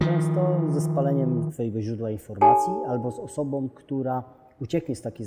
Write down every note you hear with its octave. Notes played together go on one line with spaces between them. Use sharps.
D#3 F3
D#4 G4 A4 C#5 G#5 A5